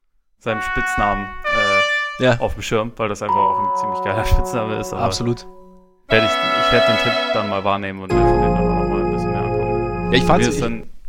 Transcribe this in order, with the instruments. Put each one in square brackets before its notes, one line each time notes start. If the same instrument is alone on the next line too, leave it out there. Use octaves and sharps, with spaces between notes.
[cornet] F#4
D5
[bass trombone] F#3 [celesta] A#5 B5
[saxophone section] B3 C#4 E5
[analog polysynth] G1 G2 A#2 F3 G#4 D#7